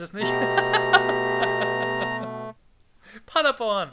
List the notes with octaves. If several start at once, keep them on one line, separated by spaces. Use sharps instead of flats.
B2 A3 G4 A#5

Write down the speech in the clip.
es nicht. Paderborn,